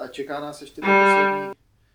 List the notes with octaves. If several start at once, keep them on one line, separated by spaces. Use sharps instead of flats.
G3